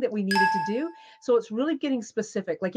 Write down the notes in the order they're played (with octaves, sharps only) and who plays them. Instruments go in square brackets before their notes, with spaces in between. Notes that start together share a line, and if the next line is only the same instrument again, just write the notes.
[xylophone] A5 G#6